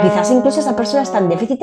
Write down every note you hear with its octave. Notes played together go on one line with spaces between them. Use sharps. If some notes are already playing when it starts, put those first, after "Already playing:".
Already playing: G#3
G#3
F#3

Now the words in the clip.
quizás incluso esa persona está en déficit